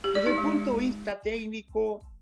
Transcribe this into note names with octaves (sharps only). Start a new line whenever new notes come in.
G4
D5
D#4
G#3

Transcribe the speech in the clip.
Desde el punto de vista técnico,